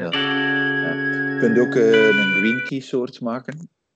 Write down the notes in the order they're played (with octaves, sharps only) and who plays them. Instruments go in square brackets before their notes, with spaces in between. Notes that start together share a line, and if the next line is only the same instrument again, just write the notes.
[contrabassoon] C#3 [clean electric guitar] F#4 A4 D5 [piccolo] G#6
[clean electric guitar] B4 [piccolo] D7